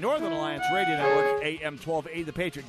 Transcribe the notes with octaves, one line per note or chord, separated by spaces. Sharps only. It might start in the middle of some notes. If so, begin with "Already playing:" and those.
E4
F#5
G#4 C#5